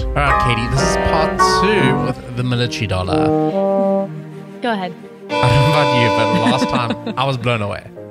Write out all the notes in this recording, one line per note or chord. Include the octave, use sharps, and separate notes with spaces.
D5 D#5 G#5 C6 D#6
F#2 E3 G3 D#4 F4 F5 A5
F#4 A4 A#5
G2 B2 D3
D#3
G3
D4 B4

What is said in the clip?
All right, Katie, this is part two with the military dollar. Go ahead. I don't know about you, but last time I was blown away.